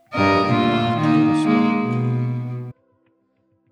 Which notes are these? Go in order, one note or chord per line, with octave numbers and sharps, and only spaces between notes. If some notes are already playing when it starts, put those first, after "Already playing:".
G2 A#4 D#5
A#2 A3 F4
D#3 A#3 D#4
G#3 A#3
B2